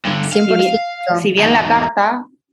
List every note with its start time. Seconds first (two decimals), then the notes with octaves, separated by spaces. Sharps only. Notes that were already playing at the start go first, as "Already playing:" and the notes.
0.05 G2 D3
0.33 F5
1.39 E2 D#4